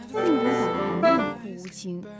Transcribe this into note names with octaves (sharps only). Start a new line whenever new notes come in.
B2 G3 B3 A4
B2 G3 B3
F2 D3 G3
F2 D3 G3 E4
D4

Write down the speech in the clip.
令人胆寒的冷酷无情，